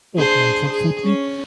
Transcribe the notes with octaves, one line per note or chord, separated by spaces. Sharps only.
D4 G#4 C5
G#4
C#4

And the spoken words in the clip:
ott nem fog futni.